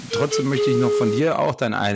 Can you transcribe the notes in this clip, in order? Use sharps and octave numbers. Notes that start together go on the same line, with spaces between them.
A#4
A4
G#4